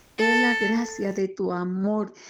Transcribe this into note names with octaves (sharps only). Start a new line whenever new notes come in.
A4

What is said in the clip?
es la gracia de tu amor.